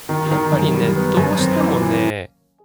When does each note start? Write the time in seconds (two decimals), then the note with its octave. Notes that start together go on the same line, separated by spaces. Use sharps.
0.09 D#3
0.31 D#3
0.52 F#2
0.74 G3
0.96 B3
1.17 F#2
1.38 C4
1.60 E3
1.82 E3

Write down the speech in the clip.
やっぱりね、どうしてもね、